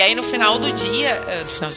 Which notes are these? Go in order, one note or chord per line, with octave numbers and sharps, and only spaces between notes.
E4
G#4
A#3
A2
F#4
A#4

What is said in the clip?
aí no final do dia, uh, no, final do